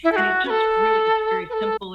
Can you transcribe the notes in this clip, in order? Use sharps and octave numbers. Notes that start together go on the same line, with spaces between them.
E4
A4
F#4
B4
A4
B4
A4